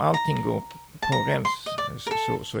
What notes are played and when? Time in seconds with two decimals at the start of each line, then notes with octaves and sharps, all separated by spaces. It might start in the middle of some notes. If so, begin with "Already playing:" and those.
0.14 A#5
1.02 A5
1.12 A#5
1.45 C6
1.66 D#5
1.78 D5
2.06 A#4
2.11 A4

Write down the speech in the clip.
allting går på räls så, så